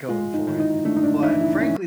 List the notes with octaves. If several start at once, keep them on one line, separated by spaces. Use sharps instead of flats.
G#3 F4
D#4
D#3
E4
D#4
A3 D4
D#4
D4
E3 D#4
E4
C#4